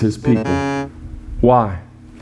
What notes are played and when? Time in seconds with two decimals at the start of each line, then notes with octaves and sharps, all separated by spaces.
0.24 D3
0.34 A2
0.44 C#3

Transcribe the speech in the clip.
His people. Why?